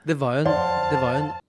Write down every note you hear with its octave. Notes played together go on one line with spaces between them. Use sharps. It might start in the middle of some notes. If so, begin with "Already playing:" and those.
F2 C5 D5 F5 F#5 A5 C6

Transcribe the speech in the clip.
Det var, jo en, det var jo en